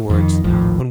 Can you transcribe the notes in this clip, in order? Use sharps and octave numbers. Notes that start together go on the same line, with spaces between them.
F2 D#3
A#1 D#2 A2 F3